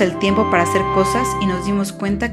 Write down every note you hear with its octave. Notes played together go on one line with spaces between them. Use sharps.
G4 C6